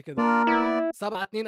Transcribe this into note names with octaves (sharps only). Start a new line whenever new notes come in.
A#3 D4 F4 A#4 D5
B3 E4 D5